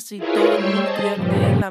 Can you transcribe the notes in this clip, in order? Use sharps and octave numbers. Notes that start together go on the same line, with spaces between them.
E4 F4 G#4 A#4 B4 C#5
G3 C#5 G5 C6 C#6 E6
G#4 C5 D#5 A5
G2 A#2 C#3 F3 G3